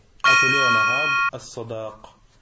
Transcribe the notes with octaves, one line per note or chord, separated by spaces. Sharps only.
C#6 F6 A#6 D#7